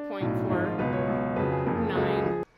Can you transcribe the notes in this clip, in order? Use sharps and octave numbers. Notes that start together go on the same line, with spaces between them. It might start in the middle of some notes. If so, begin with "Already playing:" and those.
Already playing: D4
B1 A2 F#3
G#1 G#2 F3
F4
C#2 B2 F#3 B4
C#5
C#2 B2 F#3
F2 C#3 F#3 B4
G#4
F#1 F2 C#3 F3
C#2 C#3 F#3 A4
G#4
F3 G#4